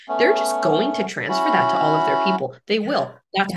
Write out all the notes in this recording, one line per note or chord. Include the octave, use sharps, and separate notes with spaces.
A3 B3 C#4
C#4 E4 F#4 B5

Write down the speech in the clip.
they're just going to transfer that to all of their people they yeah. will that's yeah.